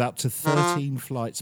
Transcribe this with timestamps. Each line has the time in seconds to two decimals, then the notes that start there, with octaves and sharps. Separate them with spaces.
0.45 D#3
0.56 F3